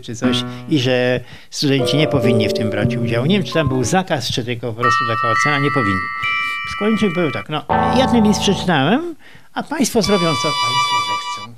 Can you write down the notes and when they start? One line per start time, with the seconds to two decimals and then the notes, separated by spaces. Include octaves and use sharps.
0.24 B2
1.78 F4 B4 D5 D#5 F5
1.99 F#2
2.23 A3 G4 A4
2.82 C3 A#3
3.52 C6
3.71 D#4 C#5 G#5
4.83 D6 E6 A#6
5.36 B6 C7
6.23 D7 F#7
7.70 E2 A2 A3
10.06 B5 D6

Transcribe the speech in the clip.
czy coś i że studenci nie powinni w tym brać udziału. Nie wiem, czy tam był zakaz, czy tylko po prostu taka ocena, nie powinni. Skończył był tak, no ja ten list przeczytałem, a państwo zrobią co państwo zechcą.